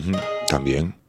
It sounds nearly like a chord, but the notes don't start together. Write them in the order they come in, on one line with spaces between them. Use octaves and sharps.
D#5 A#4 G#4